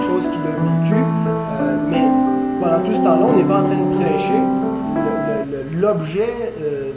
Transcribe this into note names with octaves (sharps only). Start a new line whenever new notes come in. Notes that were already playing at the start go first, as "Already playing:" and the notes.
Already playing: B3 D4
E4
E3
A3
A3
D4
C4
G4
F#3
C4
D3
F#3
G3
C4
A3
E4